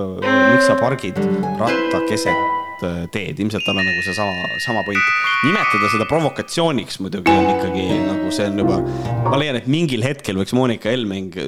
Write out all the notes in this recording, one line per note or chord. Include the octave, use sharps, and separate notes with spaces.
C4 C#5
D3 F#3 G3
G#5
E4 B4 C5
D#5 F5 G5 B5
D#7 F7
A6 A#6 E7
D#6 F#6 B6 C#7 D7 E7
C#6 F#6 C7 G7
D6 B6 C#7 D#7
F#2 E4 B4 F#5 G#5
D#4 C#5 E5
C2 F4
A#2
C#5 A#5 C#6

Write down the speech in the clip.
miks sa pargid ratta keset teed, ilmselt tal on nagu seesama, sama point. nimetada seda provokatsiooniks muidugi on ikkagi nagu see on juba, ma leian, et mingil hetkel võiks Monika Helme